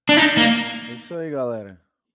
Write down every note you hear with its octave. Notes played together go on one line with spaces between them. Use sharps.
D4
D#4
A#3